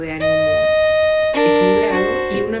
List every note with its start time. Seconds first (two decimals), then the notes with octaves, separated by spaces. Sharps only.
0.20 D#5
1.34 D4 A#4
1.91 F#4 C5